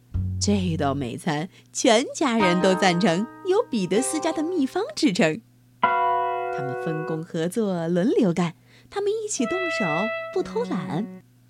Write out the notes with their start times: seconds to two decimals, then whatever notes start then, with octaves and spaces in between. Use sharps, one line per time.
0.14 F#1 F#2
2.40 D#4 G5 A#5 C6 D#6 G6
2.61 A4
3.93 G4 C5
5.83 F#4 B4 F5 B5
9.40 E5
10.37 F#3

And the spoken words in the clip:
这道美餐全家人都赞成，有彼得斯家的秘方制成。他们分工合作，轮流干。他们一起动手，不偷懒，